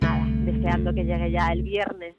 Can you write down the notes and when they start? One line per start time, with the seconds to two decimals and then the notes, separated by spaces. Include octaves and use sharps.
0.01 C2 D3 G3 A3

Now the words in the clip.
nada, deseando mm. que llegue ya el viernes